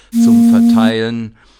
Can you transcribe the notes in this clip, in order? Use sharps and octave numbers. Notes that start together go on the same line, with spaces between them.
A#3